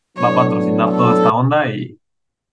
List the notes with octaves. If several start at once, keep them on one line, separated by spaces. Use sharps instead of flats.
A2 F#3 B3 D4 C#5
A4